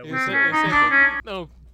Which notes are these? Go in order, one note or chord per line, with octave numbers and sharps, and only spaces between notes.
C4
C#4
D#4
D4
C#4